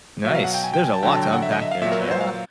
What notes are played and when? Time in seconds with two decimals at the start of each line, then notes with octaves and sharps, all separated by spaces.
0.25 F#3 E5
0.28 B2
0.35 F5
0.44 F#5
0.54 G5
0.64 G#5
0.74 G5
0.84 G#5
0.94 A5
1.03 D3 F#3 G5
1.13 A5
1.23 G5
1.33 F#5
1.42 E5
1.52 D#5
1.62 E5
1.71 F5
1.82 A#2 E5
1.85 F#3
1.92 A#4
2.01 B4
2.11 C5
2.21 F5